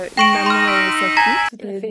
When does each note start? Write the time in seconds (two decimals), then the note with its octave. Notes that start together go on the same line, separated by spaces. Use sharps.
0.17 G5 C#6 A#6 D7 E7 F#7
0.34 D#4
0.46 C6 F6
0.67 E6 B6 D7
1.17 G#5 A#5 B6